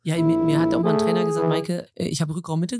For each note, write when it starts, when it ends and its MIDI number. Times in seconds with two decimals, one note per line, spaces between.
0.16 0.82 34
0.16 0.83 64
0.84 1.26 57
0.84 1.65 68
1.38 1.60 52